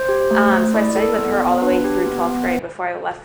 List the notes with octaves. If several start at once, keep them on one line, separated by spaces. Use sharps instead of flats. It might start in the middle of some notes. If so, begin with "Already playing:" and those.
Already playing: C5
G4
A3
A3
E4 D5
A4
B3
B3
D4 B4
G4
B3
B3